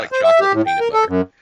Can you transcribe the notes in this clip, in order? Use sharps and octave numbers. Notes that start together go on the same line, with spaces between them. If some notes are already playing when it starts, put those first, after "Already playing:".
C5
E5
G4
A2
G5
A#4
A4
F#2